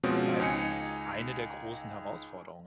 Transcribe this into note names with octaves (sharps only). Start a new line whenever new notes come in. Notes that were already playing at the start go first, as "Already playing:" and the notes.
B2 F3 G#3 C4 C#4
C#2 D#4 G#5 C#7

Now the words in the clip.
bleibt eine der großen Herausforderungen.